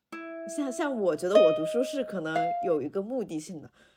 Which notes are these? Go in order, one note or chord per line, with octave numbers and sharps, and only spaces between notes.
E4
D#5
F5